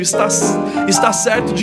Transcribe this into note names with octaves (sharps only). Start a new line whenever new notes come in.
C#4 A4 A#4 D#5
G3 G#3 B3 D4 F4
D4 F5
E5 G5 A#5 B5 E6
C#2 D3